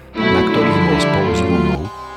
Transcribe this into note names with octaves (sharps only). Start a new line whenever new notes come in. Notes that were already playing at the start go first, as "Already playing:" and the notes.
B2 F#3 A3 E4
D3 F3 G#3 E4
D3 G3
A2 F#3 A3 F4